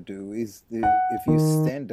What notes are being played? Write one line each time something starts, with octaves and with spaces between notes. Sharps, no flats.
F#5
D#3